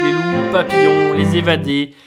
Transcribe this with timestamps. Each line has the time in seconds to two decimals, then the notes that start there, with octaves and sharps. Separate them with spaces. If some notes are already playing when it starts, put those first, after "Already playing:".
Already playing: F4
0.31 A2 G3 C4
0.71 G4
1.13 G2 E3 G3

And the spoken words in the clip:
les loups, Papillon, Les évadés,